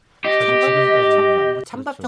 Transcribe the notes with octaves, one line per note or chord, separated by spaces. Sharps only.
G4 D#5